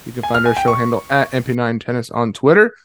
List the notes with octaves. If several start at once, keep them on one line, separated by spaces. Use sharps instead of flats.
G#5
F6
G#5
G5
C#6